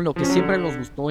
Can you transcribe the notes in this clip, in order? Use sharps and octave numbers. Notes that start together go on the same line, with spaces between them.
F3
C#4
F#3
D3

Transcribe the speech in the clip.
Lo que siempre nos gustó